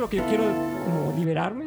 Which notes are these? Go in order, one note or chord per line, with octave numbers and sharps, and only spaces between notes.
D2 B3 E4 F4 A4
G#2 F#3 C#4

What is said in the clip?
lo que yo quiero como liberarme,